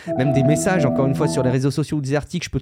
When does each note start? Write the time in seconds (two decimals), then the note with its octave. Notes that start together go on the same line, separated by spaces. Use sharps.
0.07 E3 E5
0.16 F#5
0.25 E5
0.30 E2
0.41 E5
0.53 E3
0.75 E2 D5
0.98 E3
1.21 E2 A5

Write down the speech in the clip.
même des messages, encore une fois, sur les réseaux sociaux ou des articles, je peux